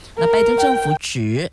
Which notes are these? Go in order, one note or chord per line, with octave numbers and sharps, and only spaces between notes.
A#4
G5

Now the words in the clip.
那拜登政府只